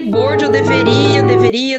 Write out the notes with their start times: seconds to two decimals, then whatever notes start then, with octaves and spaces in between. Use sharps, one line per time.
0.13 G#2 A4
0.30 G#4
0.37 G#2
0.48 A4
0.62 E3
0.67 A#4
0.86 A2 G4
1.05 G4
1.10 A2
1.23 F#4